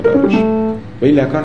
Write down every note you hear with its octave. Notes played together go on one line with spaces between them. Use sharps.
A#4
C#4
G3
A3